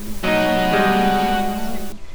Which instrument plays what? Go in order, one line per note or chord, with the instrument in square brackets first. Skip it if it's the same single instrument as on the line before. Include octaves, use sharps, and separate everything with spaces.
[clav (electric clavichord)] F#3 D#4 [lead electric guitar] F#4 D#5
[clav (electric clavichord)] G3 G#3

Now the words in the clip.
He's to be the lion of Judah roaring.